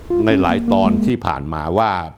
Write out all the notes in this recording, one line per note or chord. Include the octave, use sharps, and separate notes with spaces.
F4
E4
C#4
C4
A#3
A#3
G#3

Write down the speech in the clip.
ในหลายตอนที่ผ่านมาว่า